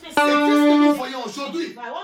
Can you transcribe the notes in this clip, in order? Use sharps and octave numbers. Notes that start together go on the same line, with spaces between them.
D4